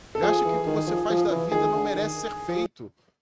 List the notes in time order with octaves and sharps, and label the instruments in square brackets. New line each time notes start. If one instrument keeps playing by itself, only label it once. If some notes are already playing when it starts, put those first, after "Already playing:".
[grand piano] A4
[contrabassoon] F3 [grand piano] G#4
[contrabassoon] E3
D#3
F3
F3
E3
[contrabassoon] D#3 [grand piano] G#4
[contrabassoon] D3
D#3
F3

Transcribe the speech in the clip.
Ele acha que o que você faz da vida não merece ser feito.